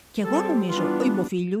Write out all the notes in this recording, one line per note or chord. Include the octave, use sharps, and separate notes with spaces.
G3 C4 A4
E3 G3 B3 D4 F4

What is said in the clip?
Και εγώ νομίζω ο Ιμποφίλιου